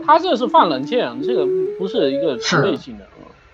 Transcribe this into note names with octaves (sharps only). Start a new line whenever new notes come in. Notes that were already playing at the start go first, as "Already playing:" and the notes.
Already playing: E4
D4
E4
C#4
D4
F#4
G#4
A4
C#5
C#5
A4
G#4